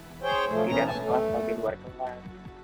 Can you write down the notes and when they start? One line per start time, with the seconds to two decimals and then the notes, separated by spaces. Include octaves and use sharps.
0.22 G#4 C5 C#5 G5
0.49 F3 A3
0.68 E3 B3 C#4 A#5
0.86 G#5 A5
1.00 A3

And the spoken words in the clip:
di dalam kelas atau di luar kelas.